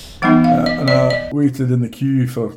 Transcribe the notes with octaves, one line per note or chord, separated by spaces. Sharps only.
E3 G3 B3 D#4 F#5
F5
D#5
D5
D#5